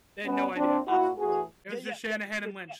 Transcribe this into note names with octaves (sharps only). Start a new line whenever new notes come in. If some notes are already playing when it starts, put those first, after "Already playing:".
B2 B3 C#4
A#2 C4 D4
A#2 E4 F#4
A2 E3 F#4 G#4